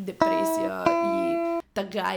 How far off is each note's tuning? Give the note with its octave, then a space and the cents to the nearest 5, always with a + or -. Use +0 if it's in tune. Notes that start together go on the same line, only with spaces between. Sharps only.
E4 -25
E4 +40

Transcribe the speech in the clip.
депресия и тъга